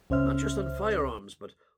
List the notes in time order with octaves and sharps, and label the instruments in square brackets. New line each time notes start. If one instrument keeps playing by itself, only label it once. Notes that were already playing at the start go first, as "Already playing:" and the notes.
[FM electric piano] C#2 C#4 C5 E5 F6